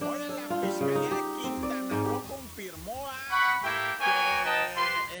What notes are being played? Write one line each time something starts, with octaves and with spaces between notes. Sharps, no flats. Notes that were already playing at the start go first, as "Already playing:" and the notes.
D4
A4
F4
G3
C#3
D#4
G4
C4
D5
G#2
G4
F#5 B5 C#6
A3 A#3 E4 G4 E5 G5
A#3 B3 C#5 G5 G#5
D#4 B4 D#5 G5 A5
F4 G4 B4 C6